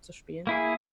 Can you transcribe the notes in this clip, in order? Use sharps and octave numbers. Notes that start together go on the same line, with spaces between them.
A#3 E4 G#4